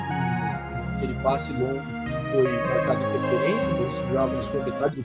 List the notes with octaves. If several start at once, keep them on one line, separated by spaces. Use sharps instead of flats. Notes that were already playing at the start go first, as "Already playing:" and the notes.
Already playing: F#2 C#3 F3 G#5 A#5
F#5
F#5
C#2 C3 F3 G#3 F5
D#2 D#3 A#3
C2 C3 D#3 D#5
D#5
C#5
C5
G#2 D#3 G#3 C4 C#5
C#5
C5
C#5
D#2 D#3 F#3 C4 C#5
C#5
D#5
A#1 A#2 G#3 C4 C#5
F5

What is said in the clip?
Com, com, aquele passe longo que foi marcado interferência, então isso já avançou metade do